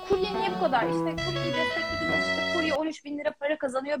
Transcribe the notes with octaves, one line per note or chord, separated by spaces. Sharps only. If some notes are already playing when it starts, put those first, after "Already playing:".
Already playing: F#4
A3
F#3
A3
F#3
C#3
E3
C#3 E5
C#5
B2
B4
A2
E5
F#2
E2
F#2